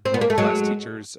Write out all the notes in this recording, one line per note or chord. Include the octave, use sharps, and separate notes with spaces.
C4
B3
A#3
A3
F#3 G#3